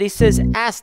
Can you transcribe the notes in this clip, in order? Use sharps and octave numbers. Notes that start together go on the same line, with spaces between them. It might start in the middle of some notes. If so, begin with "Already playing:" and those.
B1 B2 D#3